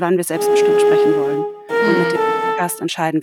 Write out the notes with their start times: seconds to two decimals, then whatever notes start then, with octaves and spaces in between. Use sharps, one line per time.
0.37 G#4
1.71 A#4
2.16 A4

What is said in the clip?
wann wir selbstbestimmt sprechen wollen. Mhm. Und mit hm. dem Podcast entscheiden